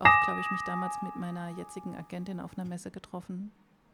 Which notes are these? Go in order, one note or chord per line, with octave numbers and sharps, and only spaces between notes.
G#5 D6 D#6 A#6 E7